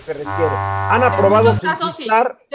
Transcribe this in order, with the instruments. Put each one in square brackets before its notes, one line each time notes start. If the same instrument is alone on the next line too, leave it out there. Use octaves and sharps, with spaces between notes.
[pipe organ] G2
[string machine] G#2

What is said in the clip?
se refiere. Han aprobado sin chistar